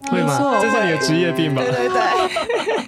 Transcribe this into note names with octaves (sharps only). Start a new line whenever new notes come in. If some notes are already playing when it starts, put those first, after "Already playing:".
C#4
C5
C3
F#4